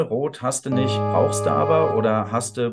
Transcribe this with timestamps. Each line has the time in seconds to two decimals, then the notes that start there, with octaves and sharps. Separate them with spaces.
0.72 G#2 G#4 D5